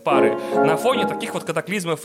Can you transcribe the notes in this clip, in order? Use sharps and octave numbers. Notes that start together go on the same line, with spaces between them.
C#3 F3 A3 C#4 F4
C#3 F3 A3 C#4 F4
G2 D#3 G#3 C#4